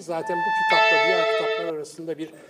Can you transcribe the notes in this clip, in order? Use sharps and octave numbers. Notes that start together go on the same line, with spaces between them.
A5
A4 E5